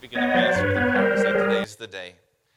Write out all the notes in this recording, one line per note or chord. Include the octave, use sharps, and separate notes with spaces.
B3 C#5 D#5
F#3 C5 D5
D5
G2 B4 C#5
B3 B4 C#5
G3 A#4 C5
G3 A#4 C5
G3 G#4 A#4